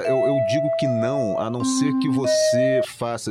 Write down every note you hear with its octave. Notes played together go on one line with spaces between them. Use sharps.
E5
C4
D#5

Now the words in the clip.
eu, eu digo que não, a não ser que você faça